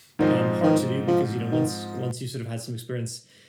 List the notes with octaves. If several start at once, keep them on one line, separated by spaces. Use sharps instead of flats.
G#2 D#3 F3 C4 D#4
D#3
F3
D#3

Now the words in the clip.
Um, hard to do because you know once once you sort of had some experience,